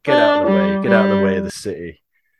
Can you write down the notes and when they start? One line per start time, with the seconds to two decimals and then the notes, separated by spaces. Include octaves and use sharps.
0.08 D4
0.47 G3
0.86 G3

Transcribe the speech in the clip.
get out of the way, get out of the way of the city.